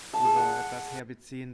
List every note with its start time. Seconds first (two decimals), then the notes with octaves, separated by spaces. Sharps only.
0.13 A5
0.25 G#4
0.36 F#5